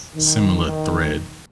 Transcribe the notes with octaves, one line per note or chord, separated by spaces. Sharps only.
D#3
D#3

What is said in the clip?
similar thread.